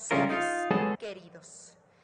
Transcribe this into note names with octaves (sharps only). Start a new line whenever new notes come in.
C#3 G3 G#3 C#4 F4 A#4
D#4 F4
F#3 G#3 B3 G#4 A4